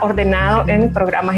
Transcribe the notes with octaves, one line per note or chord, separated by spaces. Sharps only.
C#2
C#3
F3